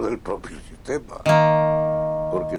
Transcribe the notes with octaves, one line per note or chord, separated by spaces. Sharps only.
D#3 A#3